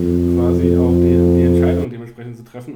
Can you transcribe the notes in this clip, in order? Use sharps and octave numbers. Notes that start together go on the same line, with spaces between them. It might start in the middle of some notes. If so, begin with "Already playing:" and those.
Already playing: F2
F2